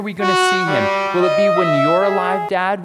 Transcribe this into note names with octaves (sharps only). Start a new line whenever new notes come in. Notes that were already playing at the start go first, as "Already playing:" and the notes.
F#4
G3
D#5
E5
G#4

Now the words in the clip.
we going to see him? Will it be when you're alive, Dad?